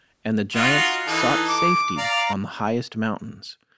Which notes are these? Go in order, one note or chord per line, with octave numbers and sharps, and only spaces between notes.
D#4 F4 F#4
E3 D#4 A4
D6
D5 F5 A#5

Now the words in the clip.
and the giants sought safety on the highest mountains.